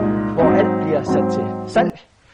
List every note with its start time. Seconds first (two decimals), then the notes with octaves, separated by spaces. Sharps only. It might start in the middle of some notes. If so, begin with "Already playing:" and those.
Already playing: C2 A#2 G#3 D#4
0.39 G#2 F#3 C4 D#4
1.06 G#2 F#3 C4 D#4
1.74 F3 G#3